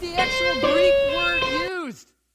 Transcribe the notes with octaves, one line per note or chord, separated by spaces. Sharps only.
C5
C#5
C5
C5